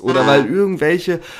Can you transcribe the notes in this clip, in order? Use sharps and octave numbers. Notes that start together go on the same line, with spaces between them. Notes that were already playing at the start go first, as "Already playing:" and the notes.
F3
F#3
A2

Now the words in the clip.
Oder weil irgendwelche